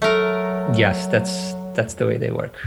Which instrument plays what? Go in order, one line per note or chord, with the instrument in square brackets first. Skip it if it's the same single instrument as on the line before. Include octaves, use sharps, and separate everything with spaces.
[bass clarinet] F#3 [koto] A3 A#4